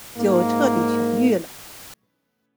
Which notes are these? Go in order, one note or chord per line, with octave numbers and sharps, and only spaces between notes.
G#2 A#3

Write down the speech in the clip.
就彻底痊愈了。